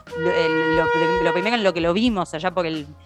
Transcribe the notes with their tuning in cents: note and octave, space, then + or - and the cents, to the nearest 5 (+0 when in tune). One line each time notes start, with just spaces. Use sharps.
A#4 +40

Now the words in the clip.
lo, lo, primero en lo que lo vimos allá por el